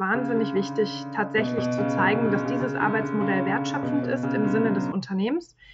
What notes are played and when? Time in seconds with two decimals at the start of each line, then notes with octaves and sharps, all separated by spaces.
0.15 C#3
0.36 D3
0.56 C#3
1.38 B2
1.58 B2
1.78 C#3
1.99 B2
2.14 C#3
2.25 C#3
2.29 D3
2.45 C#3
2.60 C#3
2.81 D3
3.01 D3
3.21 C#3
3.83 B2
4.03 B2
4.23 C#3
4.44 D3
4.64 F#3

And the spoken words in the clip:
wahnsinnig wichtig, tatsächlich zu zeigen, dass dieses Arbeitsmodell wertschöpfend ist im Sinne des Unternehmens.